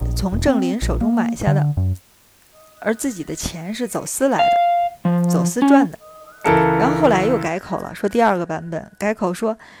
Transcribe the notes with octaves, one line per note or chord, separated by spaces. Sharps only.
A#1
E1
C4
A#1
A#3
D3
F#2
F5
F3
C#4
C#2 E3 A4 A#4 A5 C#7